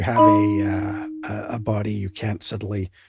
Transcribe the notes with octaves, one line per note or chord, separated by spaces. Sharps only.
D#4 D#5 B5